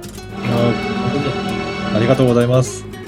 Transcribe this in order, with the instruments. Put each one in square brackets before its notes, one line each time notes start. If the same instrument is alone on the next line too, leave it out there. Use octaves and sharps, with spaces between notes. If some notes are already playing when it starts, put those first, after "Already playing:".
[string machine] D#2 A2 G3 F#5 C#6 E6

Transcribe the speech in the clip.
いや本当にありがとうございます。